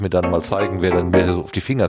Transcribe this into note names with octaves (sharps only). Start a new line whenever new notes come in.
A#3 C4 A4 C#5 D#5
F4 G#4 C#5 D5 F5
C3 E4 F#4 G4 A4
D#3 E3 G3 A#3 C#4 D#4
G4